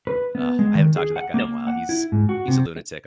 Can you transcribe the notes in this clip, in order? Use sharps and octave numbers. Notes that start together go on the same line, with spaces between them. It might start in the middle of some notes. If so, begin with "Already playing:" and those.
B4
B3
G#3
D#3
G#4
F#5
A#3
F#5
E4
G#2
F#4
C3